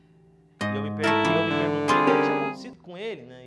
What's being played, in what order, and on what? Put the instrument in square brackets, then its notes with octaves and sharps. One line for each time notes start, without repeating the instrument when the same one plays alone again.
[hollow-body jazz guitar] G#2 [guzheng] D#5
[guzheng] A3 A4 A#4 [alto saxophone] E4
[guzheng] E3 [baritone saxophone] F3
[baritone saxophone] D3
[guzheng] G3 C4 F4 [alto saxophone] G#4
[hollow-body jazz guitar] C#4 G4 A#4